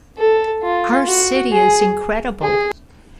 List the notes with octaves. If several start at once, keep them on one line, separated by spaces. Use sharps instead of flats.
A4
F4
F#4
G#4
G#4